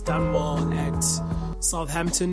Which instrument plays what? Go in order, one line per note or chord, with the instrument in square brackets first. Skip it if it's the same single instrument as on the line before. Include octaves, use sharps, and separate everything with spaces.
[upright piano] E1 [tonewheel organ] C5
[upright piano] E2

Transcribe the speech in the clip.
done well at Southampton